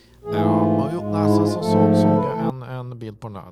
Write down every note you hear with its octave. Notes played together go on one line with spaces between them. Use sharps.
G#2 E3 A3 G#4
F4
G#2 G#3
E4
F4
G#2 F3 A3 A4
A4
B4
E3 A3 A4